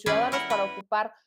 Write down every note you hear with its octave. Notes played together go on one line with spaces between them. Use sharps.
C#4 E4 G4 G#4 B4 D5
E4 A#4 F#5
B4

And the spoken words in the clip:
ciudadanos para ocupar